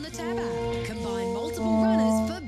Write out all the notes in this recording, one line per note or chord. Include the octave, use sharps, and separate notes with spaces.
A#3
A#3
A3